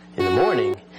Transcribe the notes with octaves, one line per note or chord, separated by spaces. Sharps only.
F#4